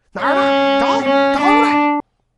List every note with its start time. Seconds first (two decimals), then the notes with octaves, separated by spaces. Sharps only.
0.23 C#4
1.03 C#4
1.42 D4